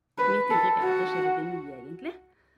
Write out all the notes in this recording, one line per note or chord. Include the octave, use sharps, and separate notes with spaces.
B4
A4
F#4